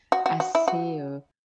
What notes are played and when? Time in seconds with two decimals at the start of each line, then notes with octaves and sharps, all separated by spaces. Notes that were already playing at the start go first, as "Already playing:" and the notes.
0.12 F#4
0.26 F#4
0.40 F#4
0.55 E4
0.68 F#4